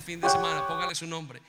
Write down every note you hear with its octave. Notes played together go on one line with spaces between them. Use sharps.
G4 C#5 F#5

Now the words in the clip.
fin de semana, póngale su nombre.